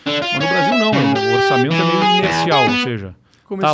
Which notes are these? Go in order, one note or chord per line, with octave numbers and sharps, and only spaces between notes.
D3
F4
C#4
E5
C#3
G4
E3
G#4
E2
G#4
B3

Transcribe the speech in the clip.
Mas no Brasil não, é, o né, o orçamento é meio inercial, ou seja, Começou,